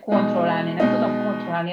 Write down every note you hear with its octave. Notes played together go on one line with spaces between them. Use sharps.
B2 G#3 D#4
B2 G#3 D#4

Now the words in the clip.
kontrollálni, nem tudom kontrollálni